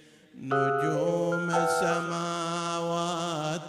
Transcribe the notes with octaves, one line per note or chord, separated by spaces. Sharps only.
G4 G#4 F5 D#6 E6 F#6
A4 C5
F6
B4 E5 F#5 G5 A5 E6
F6
D#6